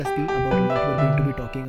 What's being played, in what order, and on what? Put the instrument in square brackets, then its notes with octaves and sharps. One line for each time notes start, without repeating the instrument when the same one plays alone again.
[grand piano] G4
G4
[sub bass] F#3 [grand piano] B4
[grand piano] E5
D5
[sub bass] D3 [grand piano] E5